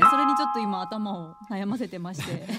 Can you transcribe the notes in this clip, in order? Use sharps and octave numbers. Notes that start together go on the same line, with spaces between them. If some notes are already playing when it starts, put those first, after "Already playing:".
G#5 C6 D#6 E6